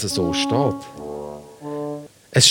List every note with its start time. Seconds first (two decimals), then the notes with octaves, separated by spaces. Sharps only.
0.11 C#4
0.94 D2
1.61 D3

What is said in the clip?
so steht. Es